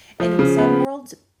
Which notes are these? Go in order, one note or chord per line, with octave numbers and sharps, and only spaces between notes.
F3
C#3
B3